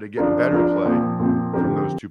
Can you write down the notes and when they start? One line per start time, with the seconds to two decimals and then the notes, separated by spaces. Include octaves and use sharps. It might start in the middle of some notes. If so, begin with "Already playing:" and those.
0.17 F3 D4 F4 A#4
0.51 F3 D4 F4 A#4
0.85 A#2 F3 C4
1.19 A#2 F3 C4
1.53 D3 F3 C4 G4 A#4